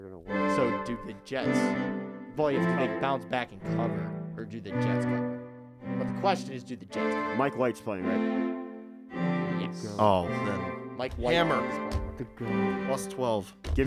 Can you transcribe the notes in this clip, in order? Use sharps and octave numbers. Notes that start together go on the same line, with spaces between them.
G3 D4 A4 C5
C3 G3 B3 D4 A4
F3 C4 E4 A4
A2 E3 G3
B2 B3 D4
B2 G3 C4
A3 D4 A4 C5
A3 C4 F4
D3 F3 C4 G4
B2 A3 C4 G4 C5
A3 D4 G4 C5
G3 C4 G4 B4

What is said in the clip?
gonna win. So do the Jets? Well, yeah, Jets but do they bounce back and cover, or do the Jets cover? But the question is, do the Jets cover? Mike White's playing, right? Yes. go. Oh, then Mike White Hammer. is playing to quarterback. go. plus twelve. Give